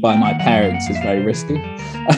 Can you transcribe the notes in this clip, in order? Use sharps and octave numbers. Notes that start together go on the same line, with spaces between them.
A#3 G5
D#3 F#5
F#3 F#5
F#2 F#5
F5
A#3 F#5
F2 F5
E5
G3 F5
C3 C5
E3 G#4
F2
A4
G3
D2 A#4
A#3 A#4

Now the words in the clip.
by my parents as very risky.